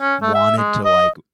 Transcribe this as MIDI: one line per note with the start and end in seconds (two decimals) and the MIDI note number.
0.01 0.15 61
0.22 0.32 57
0.34 0.56 76
0.58 0.78 56
0.85 1.07 75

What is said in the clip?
wanted to like